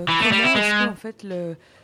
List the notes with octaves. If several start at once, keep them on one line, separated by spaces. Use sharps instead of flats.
E3
A3
G3
E4
G#3